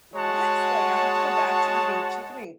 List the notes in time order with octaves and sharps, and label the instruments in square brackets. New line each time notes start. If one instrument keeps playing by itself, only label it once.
[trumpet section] G#3 F#4 C#5 F#5 A5